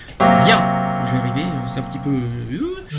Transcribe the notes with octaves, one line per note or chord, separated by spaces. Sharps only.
C3 F#3 A#3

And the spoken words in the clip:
vient. Je vais arriver. euh, C'est un petit peu. euh,